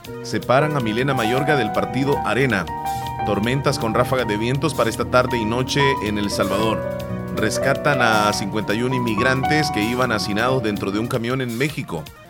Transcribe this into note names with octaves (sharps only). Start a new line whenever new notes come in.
B2 A#4
B3
F#3 B4
C#2
B2 G5
F#5
B3 E5
F#5
F#3
C#2
A#5
D2 G5
A#3
D3 A#5
G5
E1
A#5
D2 G5
A#3
D3
E1
B2 A#5
C#4
A#3
E2
B2 A#5
C#4
A#3 B5
E2
B2 D5
C#5
B4
B1 C#5
F#3 D5
B1
B2 D5
D5
B1 E5
D5
F#3 E5
F#5
G5
B1 A#5
D3
C#4
F#3 B5
E2 C#6
D3 F#5
C#4
F#3
E2
A#2 D5
C#4